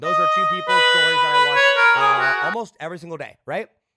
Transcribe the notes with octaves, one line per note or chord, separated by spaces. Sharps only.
D#5
B4
B4
C#5
A#4
G#4
F#4